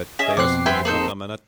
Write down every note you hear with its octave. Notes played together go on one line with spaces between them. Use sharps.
C#4 G#4 D#5 E5
F2 B2 C4 D6 F#6 C7
B3 G4 E5 G#5 C6
A#3 D#4 G#4 A4 C5